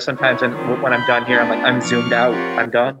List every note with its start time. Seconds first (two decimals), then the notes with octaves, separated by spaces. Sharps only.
0.15 D#4 E4 C#5
0.52 D3 D#3 F3 C4
0.89 B5 G6
1.25 A3 B3 D4 D#4 F4 G#4
1.80 F3 C#6 D6 F6
2.30 C4 F4 G4 A#4 C#5 F#5